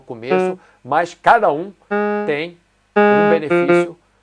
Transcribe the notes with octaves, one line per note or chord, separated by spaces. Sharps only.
F#3
G#3
G#3
F3
F3